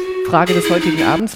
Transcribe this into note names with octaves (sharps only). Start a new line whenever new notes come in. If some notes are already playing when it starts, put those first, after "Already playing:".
Already playing: F#4
G#4
E4
D#4
E4